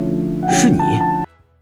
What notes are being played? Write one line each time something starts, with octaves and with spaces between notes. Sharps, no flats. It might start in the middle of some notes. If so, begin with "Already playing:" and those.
Already playing: D3 F3 A3 C#4 E4
F#5
D3 F3 A3 C#4 E4 G5
A5
A5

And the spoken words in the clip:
是你？